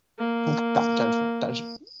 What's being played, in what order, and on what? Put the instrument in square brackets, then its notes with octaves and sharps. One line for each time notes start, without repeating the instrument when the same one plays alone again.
[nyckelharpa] A#3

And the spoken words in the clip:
不敢站出来，但是